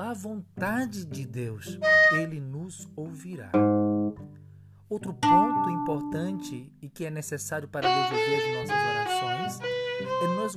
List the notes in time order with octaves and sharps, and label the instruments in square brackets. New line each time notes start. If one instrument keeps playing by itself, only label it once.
[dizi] D#5
[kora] G#2
[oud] D4
[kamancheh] F#4
A4
G#4
F#4
B4
C5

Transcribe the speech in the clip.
a vontade de Deus, ele nos ouvirá. Outro ponto importante e que é necessário para Deus ouvir as nossas orações é nós